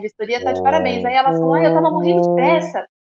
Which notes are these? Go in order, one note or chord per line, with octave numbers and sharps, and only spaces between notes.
F#2
E3
F3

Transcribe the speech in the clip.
vistoria está de parabéns. Aí ela falou, ah, eu estava morrendo de pressa.